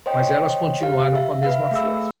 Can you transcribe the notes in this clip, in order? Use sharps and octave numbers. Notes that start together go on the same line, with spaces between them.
C5 C#5 D#5 G5
G4 F5
E5
B4 E5 F5
A3 G#4 E6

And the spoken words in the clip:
mas elas continuaram com a mesma força.